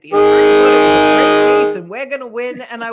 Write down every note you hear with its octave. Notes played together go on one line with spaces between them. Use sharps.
D#3 G#3 G#4